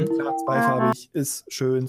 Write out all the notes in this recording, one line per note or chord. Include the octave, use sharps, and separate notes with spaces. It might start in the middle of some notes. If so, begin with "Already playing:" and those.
Already playing: E4 A#4
E4
G5
C6
A#3
C6
A3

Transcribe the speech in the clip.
Ähm, klar, zweifarbig ist schön.